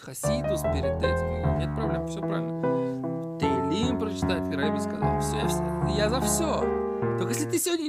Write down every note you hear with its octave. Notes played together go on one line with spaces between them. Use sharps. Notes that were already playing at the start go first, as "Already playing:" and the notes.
D2 D5
D#5
E1 E5
C#5
E1 C5
D2
E3
E3
C3 B4
E3
F#2 A4
F#2
F#2
G#3
D2 G#4
F3
D2
G#3
A#3 G4
A#2